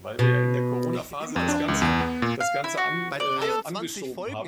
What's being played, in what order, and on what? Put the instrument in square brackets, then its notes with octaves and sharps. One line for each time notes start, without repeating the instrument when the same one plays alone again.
[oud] B2
[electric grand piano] F2
D4
C#2
E2
B3
A#2
[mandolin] F5
E4
F#4
D5
A4